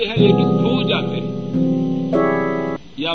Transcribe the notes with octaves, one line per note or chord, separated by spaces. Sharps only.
C3 E3 F3 G3 B3 G#4
E3 F#3 C4
E4 G4 G#4 C#5 D5 E5